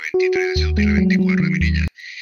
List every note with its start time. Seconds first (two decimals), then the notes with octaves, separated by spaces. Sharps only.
0.14 F#4
0.36 F#4
0.56 D#2
0.78 G#3
0.98 F#3
1.19 F#3
1.40 D#3
1.61 D#2